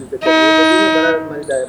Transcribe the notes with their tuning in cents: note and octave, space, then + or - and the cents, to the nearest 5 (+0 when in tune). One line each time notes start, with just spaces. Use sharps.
D#4 +35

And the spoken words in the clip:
રીતે કરવું એ બધું મેં બનારસ મારી